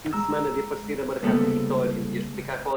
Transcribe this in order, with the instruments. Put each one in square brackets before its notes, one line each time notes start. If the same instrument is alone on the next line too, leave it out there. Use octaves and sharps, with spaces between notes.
[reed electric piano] G#3 A#5 E6
[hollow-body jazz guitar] C2 B3 A4 [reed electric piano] C#3 G#3 A#3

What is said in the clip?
fim de semana de aparecer a marcar território e a explicar qual